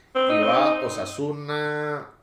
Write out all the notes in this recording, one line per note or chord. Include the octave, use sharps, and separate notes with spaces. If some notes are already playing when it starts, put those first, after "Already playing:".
C4
D#4
C4
D#4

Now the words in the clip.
y va Osasuna